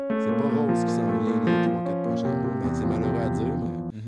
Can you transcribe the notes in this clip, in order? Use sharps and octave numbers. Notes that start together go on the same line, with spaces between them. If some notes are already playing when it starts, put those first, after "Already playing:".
Already playing: C#4
A3
A#2
A#2
F3
A#2
A3
A#2
F3
F3
C#4
A#2
C3
C3
E2
F3
C3
E2
F3
E2